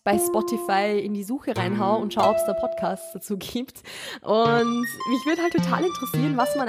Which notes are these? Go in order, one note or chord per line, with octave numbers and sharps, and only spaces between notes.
F4
A#2
E5 F5
D3
D6
A#6
C6
B6
F3
D6
D#3
D5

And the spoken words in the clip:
bei Spotify in die Suche reinhau und schaue, ob es da Podcasts dazu gibt. Und mich würde halt total interessieren, was man